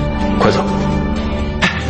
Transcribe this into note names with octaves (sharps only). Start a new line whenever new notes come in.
G3 D4